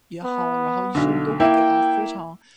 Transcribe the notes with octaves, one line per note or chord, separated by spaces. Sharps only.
B3
B1 D3
A#3 E4 G5